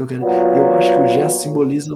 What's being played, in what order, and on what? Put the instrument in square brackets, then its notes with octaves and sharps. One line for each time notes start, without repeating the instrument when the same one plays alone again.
[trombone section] A#2 F#3 B3 F4